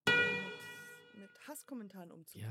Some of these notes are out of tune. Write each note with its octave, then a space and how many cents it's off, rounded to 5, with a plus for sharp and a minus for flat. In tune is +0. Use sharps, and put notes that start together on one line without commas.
B4 -40